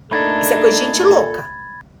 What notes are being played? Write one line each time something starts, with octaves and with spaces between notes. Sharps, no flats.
A#2 A3 D4 D#4 A4 B5 G#6 A6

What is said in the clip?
Isso é coisa de gente louca.